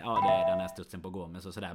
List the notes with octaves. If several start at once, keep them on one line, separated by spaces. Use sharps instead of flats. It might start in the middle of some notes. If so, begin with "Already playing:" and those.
B5
G5
E5